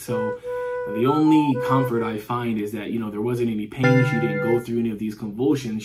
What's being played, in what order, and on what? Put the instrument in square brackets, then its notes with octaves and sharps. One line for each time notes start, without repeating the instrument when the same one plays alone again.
[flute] B4
B4
E6
A5
B4
A#4
[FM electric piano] D3 B4 G5 F6 A6 C7